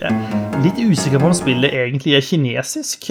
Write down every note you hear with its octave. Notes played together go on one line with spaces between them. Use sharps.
A2
G#2
F#2
F#2
F2
F#2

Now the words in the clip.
Jeg er litt usikker på om spillet egentlig er kinesisk.